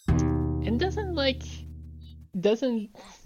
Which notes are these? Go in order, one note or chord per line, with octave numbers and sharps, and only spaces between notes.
D#2 B2